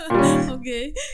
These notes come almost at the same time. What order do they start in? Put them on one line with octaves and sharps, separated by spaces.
A#2 G3 C#4 D#3